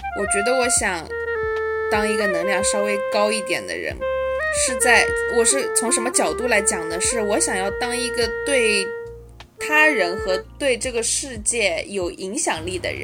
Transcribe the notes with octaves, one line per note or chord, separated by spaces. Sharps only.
G5
F5
D#5
F5
A#4
A#4
A4
D#5
D5
C5
C5
D#5
D5
C5
A#4
G4
A4
F4
G4
A4
A#4
A4
C5
A#4
A4
A4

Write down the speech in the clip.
我觉得我想当一个能量稍微高一点的人，是在我是从什么角度来讲呢？是我想要当一个对他人和对这个世界有影响力的人。